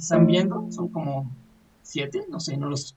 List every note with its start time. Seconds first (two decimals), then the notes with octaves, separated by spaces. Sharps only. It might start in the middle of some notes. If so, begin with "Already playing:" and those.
0.13 F3 A3 F4 D#5